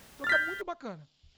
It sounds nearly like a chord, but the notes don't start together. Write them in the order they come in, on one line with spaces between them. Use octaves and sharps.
A6 F6 B6 G6